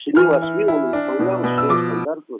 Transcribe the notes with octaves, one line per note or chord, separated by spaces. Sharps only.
E3 F6
E4
E4
D4
B2
B2
E6
F3 D6